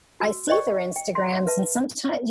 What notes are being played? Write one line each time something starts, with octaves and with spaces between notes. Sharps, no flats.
F#4 E6
C5 D5 D#5 G5 C#6
G5
C6
B4 E5 A5